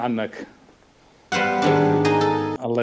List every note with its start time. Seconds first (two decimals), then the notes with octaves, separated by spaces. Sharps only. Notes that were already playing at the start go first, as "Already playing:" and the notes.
1.32 G3 B3 C5 F5 F#5
1.62 G#2 D#3 D4
2.05 D#4 G#4 D#5
2.21 A4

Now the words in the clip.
عنك. ربنا يخليك. الله